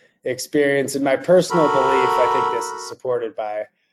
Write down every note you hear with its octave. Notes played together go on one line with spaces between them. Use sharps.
F#4 A4 A#4 B5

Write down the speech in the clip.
experience. And my personal belief, I think this is supported by